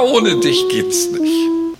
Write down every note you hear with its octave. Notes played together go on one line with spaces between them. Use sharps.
F4
F#4
F4
D#4
E4